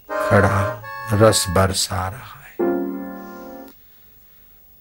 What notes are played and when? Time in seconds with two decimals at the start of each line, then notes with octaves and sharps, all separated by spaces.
0.10 D4 D#4 G#4 A#4 C5 D#5
0.83 C#5 A5
2.59 G3 A#3 C4 C#4 F4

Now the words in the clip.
खड़ा, रस बरसा रहा।